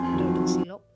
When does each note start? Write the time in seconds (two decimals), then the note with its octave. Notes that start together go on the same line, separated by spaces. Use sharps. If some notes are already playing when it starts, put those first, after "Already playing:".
Already playing: F2 G#5 C6
0.13 D#3 F#3
0.34 F2